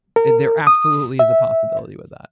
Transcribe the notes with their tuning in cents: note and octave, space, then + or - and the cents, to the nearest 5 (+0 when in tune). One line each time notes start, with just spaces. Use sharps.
A#4 -30
D#6 -15
E5 -10